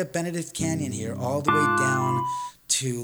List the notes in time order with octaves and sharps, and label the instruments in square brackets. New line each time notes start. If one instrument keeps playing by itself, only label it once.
[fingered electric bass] G2 C3
[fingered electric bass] G#2 [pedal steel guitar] F4 A5 D6 [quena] F#6
[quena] B5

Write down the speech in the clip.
up Benedict Canyon here, all the way down to